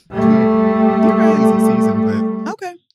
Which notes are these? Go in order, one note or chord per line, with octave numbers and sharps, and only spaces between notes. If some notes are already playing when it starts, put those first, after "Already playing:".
G3 A3